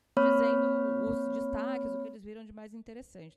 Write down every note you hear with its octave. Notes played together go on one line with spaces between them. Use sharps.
A#3 C4 C#5 B5 F6